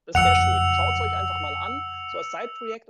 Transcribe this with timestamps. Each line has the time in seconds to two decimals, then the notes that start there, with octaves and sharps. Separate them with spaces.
0.15 F#1 F2 F3 F#5 E6 C#7 F7